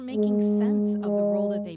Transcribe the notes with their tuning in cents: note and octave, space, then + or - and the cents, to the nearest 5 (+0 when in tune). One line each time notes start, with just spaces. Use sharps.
G#3 +0
G#3 -25